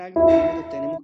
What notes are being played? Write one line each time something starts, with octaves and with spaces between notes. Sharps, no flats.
E4